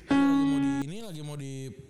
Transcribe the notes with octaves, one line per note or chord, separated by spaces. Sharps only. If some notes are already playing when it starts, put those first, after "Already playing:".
C#4